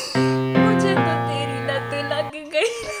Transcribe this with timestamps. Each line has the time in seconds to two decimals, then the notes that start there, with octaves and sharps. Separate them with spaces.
0.15 C3
0.55 F3 C4
0.97 A#2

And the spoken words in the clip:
मुझे तो तेरी लत लग गई